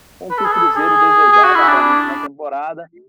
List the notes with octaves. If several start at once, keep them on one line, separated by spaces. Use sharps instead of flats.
B4
A4
G#4
A4
G#4
G#4
F#4
E4
D4